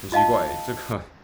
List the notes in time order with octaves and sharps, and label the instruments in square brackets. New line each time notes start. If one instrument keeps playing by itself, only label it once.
[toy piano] F4 D#5 F5 A5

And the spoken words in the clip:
很奇怪，这个